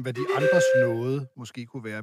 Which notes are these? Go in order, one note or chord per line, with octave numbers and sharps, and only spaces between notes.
F#4
G4
C5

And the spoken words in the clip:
hvad de andres nåde måske kunne være.